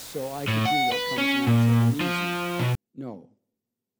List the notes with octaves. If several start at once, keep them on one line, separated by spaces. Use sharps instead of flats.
A2
F#5
B4
C#4
A#2
F3
B2